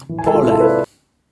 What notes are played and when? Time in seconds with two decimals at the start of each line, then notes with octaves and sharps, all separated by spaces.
0.09 E3
0.19 G#5
0.26 G#3 A4
0.35 F4
0.43 C3 E4
0.51 A4
0.60 B4
0.68 D5